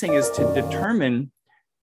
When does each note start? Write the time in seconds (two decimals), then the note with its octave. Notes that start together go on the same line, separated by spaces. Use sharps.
0.08 D5
0.22 A#4
0.37 F#2 D#3 A#3 D5
0.56 F5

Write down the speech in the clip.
thing is to determine